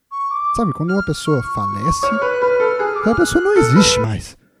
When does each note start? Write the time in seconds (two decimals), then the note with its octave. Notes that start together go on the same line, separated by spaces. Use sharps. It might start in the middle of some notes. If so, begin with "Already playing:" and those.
0.11 C#6
0.30 D6
0.88 F6
1.26 C#6
2.03 C#5 F6
2.22 B4 F#6
2.41 B4 F6
2.60 A4 F6
2.79 G#4 F#6
2.87 F6
2.95 D6
3.03 F6
3.18 F#6
3.56 A4 F6
3.76 B4 F6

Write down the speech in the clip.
Sabe, quando uma pessoa falece, aquela pessoa não existe mais.